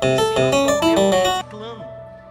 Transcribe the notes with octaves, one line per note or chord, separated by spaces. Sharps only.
C3
A4
C3
C#4
D5
E4
G3
F#3
F#4